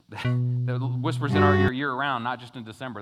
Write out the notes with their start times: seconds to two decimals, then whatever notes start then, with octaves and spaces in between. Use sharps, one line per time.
0.25 B2
1.29 G2 F#4